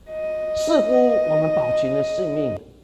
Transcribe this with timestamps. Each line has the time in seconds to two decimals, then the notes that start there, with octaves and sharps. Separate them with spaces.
0.11 D#5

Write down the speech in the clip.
似乎我们保全了性命，